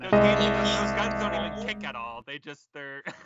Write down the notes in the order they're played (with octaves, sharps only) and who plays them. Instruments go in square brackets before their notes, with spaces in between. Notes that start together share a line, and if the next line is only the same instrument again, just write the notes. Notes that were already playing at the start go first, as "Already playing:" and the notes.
[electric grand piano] C2 D#5 [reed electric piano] G#3